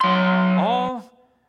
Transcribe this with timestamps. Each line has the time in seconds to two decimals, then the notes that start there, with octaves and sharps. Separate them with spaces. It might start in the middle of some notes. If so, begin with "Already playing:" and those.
0.01 F#3 C6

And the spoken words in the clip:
All